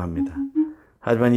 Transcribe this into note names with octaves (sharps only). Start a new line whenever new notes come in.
C#4
C#4
D#4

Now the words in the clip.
합니다. 하지만